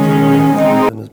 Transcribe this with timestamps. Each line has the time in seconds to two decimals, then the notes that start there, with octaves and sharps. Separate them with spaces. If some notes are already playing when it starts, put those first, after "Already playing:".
Already playing: D#3 G#3 C#4
0.55 G#3 C4 D#4